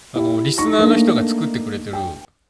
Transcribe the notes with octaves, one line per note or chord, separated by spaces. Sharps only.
E4 G4
D#4 C#6 A#6
A3 A#3 D4 D#4
G5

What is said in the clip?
あのリスナーの人が作ってくれてる